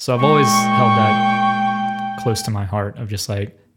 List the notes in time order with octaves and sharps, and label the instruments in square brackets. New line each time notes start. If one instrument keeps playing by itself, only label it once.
[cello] A#2 G#3 [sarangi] G5 [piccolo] C#6